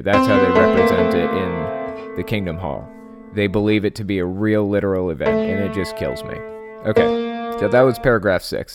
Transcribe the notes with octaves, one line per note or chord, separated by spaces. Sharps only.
C4
B3
A3
A#3
A3
A3
A#3